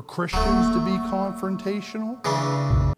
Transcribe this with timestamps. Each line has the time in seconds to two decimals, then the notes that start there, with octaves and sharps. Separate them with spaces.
0.33 D1 F#3 A3
0.48 A#3
2.25 C#3 E3 D4
2.70 B1 F#2 A#2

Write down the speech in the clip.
Christians to be confrontational?